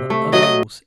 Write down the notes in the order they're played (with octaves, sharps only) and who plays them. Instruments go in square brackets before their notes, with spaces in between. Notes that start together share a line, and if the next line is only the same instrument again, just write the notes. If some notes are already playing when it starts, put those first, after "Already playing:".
Already playing: [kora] C3
A3
[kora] F#3 [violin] D#5